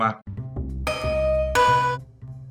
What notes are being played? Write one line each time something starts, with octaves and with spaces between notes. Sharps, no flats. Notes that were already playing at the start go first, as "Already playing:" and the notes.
D#5
B4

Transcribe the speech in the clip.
lá.